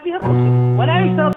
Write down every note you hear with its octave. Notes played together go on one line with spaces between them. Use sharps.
B2
F#3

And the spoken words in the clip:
به الرسل. ولا يشترط